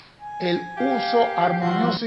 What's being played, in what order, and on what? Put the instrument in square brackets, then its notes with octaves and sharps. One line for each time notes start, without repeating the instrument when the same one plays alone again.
[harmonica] G#5
[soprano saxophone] G4 [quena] F5
[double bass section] E3 F3 G3 [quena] F4 [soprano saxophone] F#4 [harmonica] E5 F#5 C6